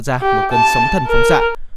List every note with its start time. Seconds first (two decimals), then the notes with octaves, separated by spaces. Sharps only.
0.21 G4
0.52 A5
1.07 A#4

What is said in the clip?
ra một cơn sóng thần phóng xạ.